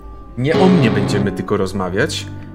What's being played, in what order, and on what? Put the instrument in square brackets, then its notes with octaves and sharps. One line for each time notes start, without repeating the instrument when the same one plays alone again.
[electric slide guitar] A2 C3 [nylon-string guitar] F#3 C#4 G#4